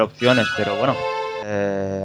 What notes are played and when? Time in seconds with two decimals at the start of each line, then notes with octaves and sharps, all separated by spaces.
0.21 D#6 E6 F#6 G#6
0.55 C#5 F5
0.88 A4 C5